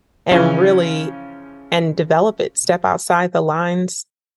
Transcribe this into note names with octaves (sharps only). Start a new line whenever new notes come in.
C#3 E3 F3 C#4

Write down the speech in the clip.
and really and develop it, step outside the lines,